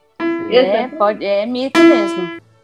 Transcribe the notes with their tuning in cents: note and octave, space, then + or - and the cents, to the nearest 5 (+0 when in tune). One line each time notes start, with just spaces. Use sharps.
E4 +30
E4 +30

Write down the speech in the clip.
É, pode, é mito mesmo.